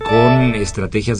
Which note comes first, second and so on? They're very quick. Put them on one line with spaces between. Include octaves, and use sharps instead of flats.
A4 A5 D5 E5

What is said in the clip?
con estrategias